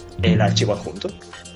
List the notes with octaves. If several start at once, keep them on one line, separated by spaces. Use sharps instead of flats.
F#2
F3
A2